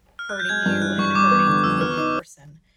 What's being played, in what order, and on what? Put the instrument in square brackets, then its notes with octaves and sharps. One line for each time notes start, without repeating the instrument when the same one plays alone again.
[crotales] F6
F#6
G6
[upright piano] G#3 [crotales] G#6
[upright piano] G2
[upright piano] E3 [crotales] F#6
[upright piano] G2 [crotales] C#6
[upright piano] G3 [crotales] D6
[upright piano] B3
[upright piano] D3 [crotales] C#6
[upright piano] F2 [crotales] E6
[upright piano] B3 [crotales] F6
[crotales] C#6
[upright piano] D#4 [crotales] D6